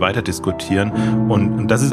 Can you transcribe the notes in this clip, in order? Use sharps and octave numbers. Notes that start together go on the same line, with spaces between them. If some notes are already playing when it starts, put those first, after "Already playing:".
Already playing: E2 C3 E3 G3
E5
F5
B1 A2 E3 A3